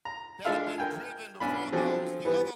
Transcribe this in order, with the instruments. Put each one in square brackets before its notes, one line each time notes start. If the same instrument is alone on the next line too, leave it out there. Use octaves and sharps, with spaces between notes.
[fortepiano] A#5
G#3 D4 F4 A4 E5 F5
A#4 G5 G#5
B1 C#4 D4 B5
F3 F#3 C4 D4 G#4 A4
E3 G3 B3